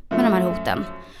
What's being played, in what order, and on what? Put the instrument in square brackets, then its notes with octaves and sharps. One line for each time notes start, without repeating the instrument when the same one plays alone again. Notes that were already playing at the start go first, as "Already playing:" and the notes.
[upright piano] F#2 F3 A3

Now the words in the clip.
med de här hoten.